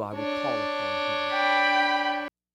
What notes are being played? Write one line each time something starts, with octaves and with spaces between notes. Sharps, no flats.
D4 C#5
G5 B5